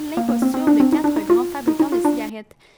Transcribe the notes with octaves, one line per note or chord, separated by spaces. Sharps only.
A#3
A#3
C4
C4
D4
C4
D#4
D4
D#4
F4
D#4
D#4
F4
D4